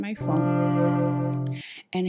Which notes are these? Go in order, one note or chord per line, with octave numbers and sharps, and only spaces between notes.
C3 F3 D4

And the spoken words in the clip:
my phone. And